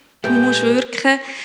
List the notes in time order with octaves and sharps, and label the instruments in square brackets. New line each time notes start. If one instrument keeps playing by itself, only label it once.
[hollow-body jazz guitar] A#2 G#3 A3 [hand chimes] G4 B4 G#5 [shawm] G5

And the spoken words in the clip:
du musst wirken.